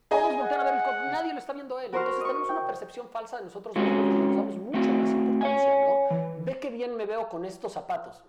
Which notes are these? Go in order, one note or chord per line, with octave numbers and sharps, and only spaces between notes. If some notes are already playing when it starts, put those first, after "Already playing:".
G#4 D#5 G#5
F#5
F#4 A#4 C5 C6 C#6 F6
D#5 C#6
G5
G#3 C4 C#4 F4 F#4 A4
A3 C4 F#4
C#5 G#5
E3